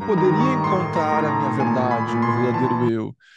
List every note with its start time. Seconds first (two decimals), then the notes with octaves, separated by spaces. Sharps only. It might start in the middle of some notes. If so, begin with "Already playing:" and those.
Already playing: G2 F#3 A#5
0.17 D#3 A#5
0.41 C#6
0.64 A2 C6
0.96 A#5
1.12 A2
1.28 A5
1.59 A#2 G#5
1.91 B5
2.08 A#2
2.22 C6
2.54 E3 A5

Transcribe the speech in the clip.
poderia encontrar a minha verdade, o meu verdadeiro eu?